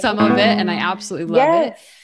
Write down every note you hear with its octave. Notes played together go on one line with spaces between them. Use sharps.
A2
B3
G#3